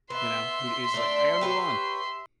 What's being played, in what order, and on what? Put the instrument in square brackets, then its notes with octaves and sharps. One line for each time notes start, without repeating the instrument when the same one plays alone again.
[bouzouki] B3 [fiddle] E5 C6
[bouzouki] A3 D4
G4 B4 C#5